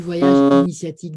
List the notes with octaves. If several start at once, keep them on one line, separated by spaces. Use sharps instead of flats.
C#3
C#3